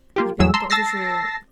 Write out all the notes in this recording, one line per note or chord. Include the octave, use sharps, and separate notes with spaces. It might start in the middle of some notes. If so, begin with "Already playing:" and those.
A#3 F4 G4
E2 A2 F#3 G#4 E6
A5 A#5 C6 E6
A5 E6 A6 A#6 C7